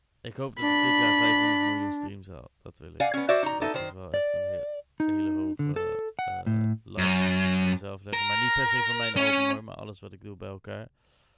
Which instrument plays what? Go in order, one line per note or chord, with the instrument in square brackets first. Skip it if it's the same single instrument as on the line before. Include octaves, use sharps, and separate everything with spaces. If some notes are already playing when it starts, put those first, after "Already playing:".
[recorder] D4 [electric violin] B5
[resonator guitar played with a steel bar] D5 F5 F#5 G#5
B3 C#4
F#4 C5 D5 E5
D#4 A#5
B3 D#4 A4 E5
D#3 C5
[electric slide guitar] D5
D#4
D3
A4
F#5
A2
[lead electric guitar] F#2
A#4
C#4